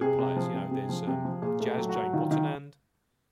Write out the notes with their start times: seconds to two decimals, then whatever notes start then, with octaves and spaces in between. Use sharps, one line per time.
0.01 C3 G#4
0.19 C3
0.36 F3
0.54 C3
0.71 C3
0.89 F3
1.07 C3
1.25 F3
1.42 A#2 G#4
1.60 A3
1.66 G4
1.78 F#3
1.89 F#4
1.95 F#3
2.13 D#3 F4
2.31 D#3